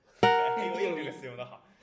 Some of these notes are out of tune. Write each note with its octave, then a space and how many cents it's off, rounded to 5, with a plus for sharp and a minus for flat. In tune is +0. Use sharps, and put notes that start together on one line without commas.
A#4 +0 F#5 +0